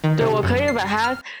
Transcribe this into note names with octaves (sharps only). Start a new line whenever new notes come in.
D#3
C3
F#2
C7
F6